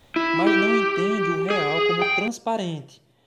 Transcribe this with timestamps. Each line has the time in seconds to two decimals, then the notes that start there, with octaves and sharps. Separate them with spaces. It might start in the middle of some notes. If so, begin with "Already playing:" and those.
0.16 E4
0.47 G4
1.50 G#4
2.02 G5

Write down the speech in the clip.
mas não entende o real como transparente